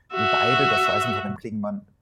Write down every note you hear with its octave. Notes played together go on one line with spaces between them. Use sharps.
F#4 E5